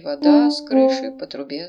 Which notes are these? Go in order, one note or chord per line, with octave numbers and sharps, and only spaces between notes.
D4
C4